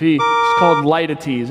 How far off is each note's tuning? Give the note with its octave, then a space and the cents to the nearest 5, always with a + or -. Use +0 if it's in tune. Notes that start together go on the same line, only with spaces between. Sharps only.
A#4 +0 D6 +0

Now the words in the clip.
He, it's called litotes.